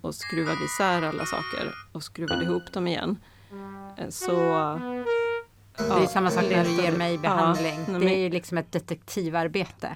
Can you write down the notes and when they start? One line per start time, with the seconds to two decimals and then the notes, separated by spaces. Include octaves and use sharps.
0.22 G#5 D6 A#6 C7
0.46 B5 D#6 F#6 D7
1.18 F#4 F6 D#7
2.28 F2 F#6
3.52 G3
4.22 F#4
4.74 B3
5.05 A#4
5.78 D#2 G#2 A3 B4 E5
5.96 B1 F5
6.27 A#1 A2 C3 E3 D5
6.63 D3 G4 A4 C#6 D6
7.54 F4 A4 D#5 E5